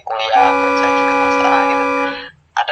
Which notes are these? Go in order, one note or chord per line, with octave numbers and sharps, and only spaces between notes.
C#4 B4 G#5 D6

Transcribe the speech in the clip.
kuliah buat saya juga Mas A gitu. Ada